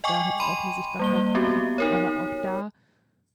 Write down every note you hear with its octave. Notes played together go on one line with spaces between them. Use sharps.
D#5 G5 G#5 C#6 D6
B5 C6 D#7
G3 A#3 G7
B3 C4 F#4 G4
D#4 A#4 C#5